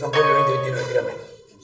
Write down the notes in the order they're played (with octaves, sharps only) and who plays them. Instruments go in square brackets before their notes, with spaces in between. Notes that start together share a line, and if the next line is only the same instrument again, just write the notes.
[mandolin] C#5 D#5 A#5 C#6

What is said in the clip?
campeón en el 2029, créanme.